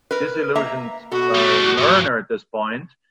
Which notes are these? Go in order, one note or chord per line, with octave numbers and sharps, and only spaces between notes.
A#4 B4
A#3 E5 A#5
B2 F#4 A4
G3 A3
G2 A#2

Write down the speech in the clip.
disillusioned, uh, learner at this point.